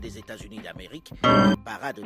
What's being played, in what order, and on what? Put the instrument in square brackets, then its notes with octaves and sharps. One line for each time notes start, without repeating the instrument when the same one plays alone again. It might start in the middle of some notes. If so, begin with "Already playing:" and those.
[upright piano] D2 C#4 G7 [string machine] G#2 G3 G6 [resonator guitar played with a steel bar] B2